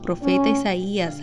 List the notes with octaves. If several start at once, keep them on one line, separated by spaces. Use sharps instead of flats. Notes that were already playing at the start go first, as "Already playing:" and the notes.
C#4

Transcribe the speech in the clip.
profeta Isaías